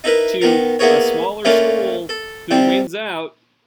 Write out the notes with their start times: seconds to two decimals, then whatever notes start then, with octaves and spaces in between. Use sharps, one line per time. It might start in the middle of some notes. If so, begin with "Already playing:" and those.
0.04 D#4 E4 A#4 B4
0.41 D#3 B3 A#4
0.79 A#3 B3 E4 G#4 A#4 C#5
1.45 A3 A#3 C#4 D4 F4 F5
2.09 A4
2.51 C3 F3 G3 C4